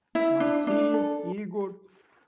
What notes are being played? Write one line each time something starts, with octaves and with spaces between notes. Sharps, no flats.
E4
D4
D4
A4